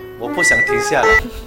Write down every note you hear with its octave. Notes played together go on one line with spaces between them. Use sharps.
D4
B6
G#4
G#5
A4 B6